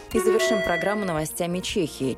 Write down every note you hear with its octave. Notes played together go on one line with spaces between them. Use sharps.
F#4
F#4
E5